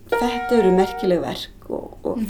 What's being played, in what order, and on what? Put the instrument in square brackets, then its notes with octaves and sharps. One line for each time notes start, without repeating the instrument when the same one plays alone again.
[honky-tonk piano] A#4
[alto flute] F#5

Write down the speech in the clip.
þetta eru merkileg verk og, og mm.